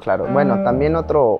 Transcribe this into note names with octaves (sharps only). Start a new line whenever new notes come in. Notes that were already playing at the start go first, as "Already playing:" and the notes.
G3
D#2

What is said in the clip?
claro. Bueno, también otro,